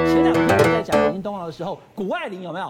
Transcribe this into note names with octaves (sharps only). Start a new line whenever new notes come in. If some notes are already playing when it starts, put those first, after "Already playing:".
Already playing: E2 E3
E2 E3
G2 G3
D3
E2 E3
D2 D3